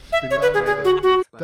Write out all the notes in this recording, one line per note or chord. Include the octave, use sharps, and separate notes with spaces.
E5
C#5
B4
G#4
G#4
F#4
F#4